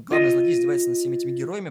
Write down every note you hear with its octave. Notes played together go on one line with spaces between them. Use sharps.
F4 D#5